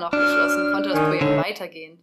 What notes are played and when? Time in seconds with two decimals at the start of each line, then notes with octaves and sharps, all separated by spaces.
0.13 A2 D4 F#4 F6
0.94 D#3 C#5 G#5
1.21 D3 G#3 D4 D#4 C#5